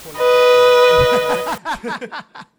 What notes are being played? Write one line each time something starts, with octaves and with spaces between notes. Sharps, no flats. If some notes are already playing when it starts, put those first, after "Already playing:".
B4 D#5